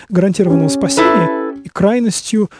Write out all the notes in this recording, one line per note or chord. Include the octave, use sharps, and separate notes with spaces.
C#4 G4
E4 A4 B4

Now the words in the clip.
гарантированного спасения и крайностью